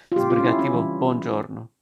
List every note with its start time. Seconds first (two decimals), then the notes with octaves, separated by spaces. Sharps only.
0.12 F4
0.16 C#3 G3 C4 G4
0.30 F4
0.38 C#4
0.45 E4
0.59 C#4
0.74 E3 G3 C#4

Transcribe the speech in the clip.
sbrigativo buongiorno